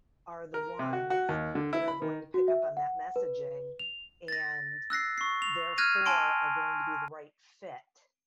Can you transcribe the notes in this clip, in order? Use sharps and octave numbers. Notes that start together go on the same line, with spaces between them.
A#4
C3
F#4
F#4
D#2
D3
E4
B5
D#3
F#4
E5
F#5
B4
F7
A6 A#6
E6 F#6 A#6 C7
C#6 C7
F7
F6 F#6 G#6 A#6 D#7
G#5 A5 C6 D7